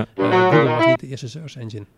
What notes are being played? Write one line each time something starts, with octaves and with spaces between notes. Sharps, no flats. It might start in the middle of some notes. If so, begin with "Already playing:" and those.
G2
F#3
A#2
D#3
E4